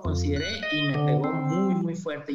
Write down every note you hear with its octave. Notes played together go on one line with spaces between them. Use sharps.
F2
F#6
D#5
D3
C4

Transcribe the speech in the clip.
consideré y me pegó muy, muy fuerte.